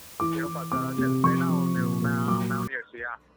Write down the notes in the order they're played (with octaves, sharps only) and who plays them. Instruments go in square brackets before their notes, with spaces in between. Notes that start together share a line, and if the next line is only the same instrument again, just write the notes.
[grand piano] E3 D6
E3
C3 D6
C3
F3 C#6
F3
A#2
A#2
F#3 D6